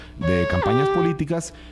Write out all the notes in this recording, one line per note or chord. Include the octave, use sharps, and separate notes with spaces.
C#5
G4